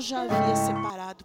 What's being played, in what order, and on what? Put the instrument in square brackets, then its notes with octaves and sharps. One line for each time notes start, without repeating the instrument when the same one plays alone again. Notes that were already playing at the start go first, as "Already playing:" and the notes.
[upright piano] F4
[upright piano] G#2 C#3 A3 [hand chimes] D#5 G5 C#6
[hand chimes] E4
C#6